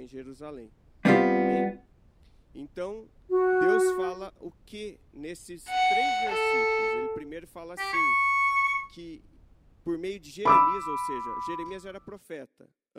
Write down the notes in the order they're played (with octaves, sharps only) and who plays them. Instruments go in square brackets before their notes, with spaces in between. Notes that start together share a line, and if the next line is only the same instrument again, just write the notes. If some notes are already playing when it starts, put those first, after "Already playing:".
[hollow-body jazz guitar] G3 B3 C4 D4 F4 G4
[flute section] F#4
[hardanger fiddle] F#5
A4
[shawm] G4
C#6
[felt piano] B5 D6 E6